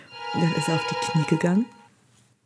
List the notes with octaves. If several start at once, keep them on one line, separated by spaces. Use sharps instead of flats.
A#4 B4 G#5 F6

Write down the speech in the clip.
Und dann ist er auf die Knie gegangen